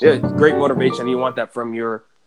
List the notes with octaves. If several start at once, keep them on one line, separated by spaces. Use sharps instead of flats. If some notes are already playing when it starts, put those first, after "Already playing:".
A#2 G#3 C#4 D#4
G2 C3 F#3 A3 D4
F#4 G4 A4 D5
C3 F3 G#3 E4 A4
A#4 D6